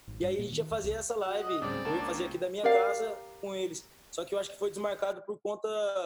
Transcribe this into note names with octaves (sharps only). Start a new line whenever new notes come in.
G#1
G2
A#2
D#3
E2
C2
F#4 F#5
D#5
D2 A2 C#3 G3 G#3 C4 D5
C#2 A#3 D4 A5 E7
G4 A#4 D5 F5